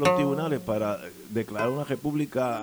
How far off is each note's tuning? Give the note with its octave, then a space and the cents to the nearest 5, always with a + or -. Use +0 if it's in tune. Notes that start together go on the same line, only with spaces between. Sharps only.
F#3 -40
C5 -45